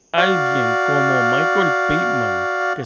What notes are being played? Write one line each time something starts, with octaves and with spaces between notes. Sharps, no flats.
F#4 D5 F5